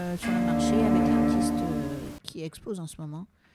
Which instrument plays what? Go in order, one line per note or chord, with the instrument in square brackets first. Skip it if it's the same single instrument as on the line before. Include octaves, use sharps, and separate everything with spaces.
[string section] D#2 D3 [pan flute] A#3